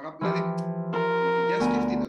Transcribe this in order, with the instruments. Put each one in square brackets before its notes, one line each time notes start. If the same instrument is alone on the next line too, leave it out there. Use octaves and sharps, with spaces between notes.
[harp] E3 F3 G4
[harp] F4 [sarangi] A#4
[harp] D2 B3 G#5